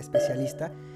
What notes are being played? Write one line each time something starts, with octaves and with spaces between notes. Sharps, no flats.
D5